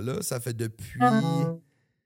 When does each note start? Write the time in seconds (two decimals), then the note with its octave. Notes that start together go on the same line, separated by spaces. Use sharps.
1.00 B3
1.10 A3
1.20 E3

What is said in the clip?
là. Ça fait depuis